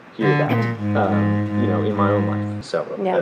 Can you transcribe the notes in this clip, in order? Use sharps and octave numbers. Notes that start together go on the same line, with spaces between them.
D3
A#2
G#2
G#2
G#2
G#2